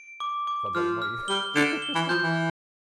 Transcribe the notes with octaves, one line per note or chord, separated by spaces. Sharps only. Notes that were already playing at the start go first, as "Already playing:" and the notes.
Already playing: D7
D6
D6
F3 F6
F6
G3 G7
D3 E7
G7
E3
F3 G6
E3